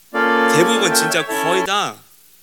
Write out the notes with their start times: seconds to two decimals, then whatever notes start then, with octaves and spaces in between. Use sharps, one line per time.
0.14 A#3 C#4 F4 A4 D5 F5
0.71 F5 A5
0.90 E5 G5
1.09 C#5 E5
1.28 C#4 E4 A4 C#5 E5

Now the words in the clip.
대부분 진짜 거의 다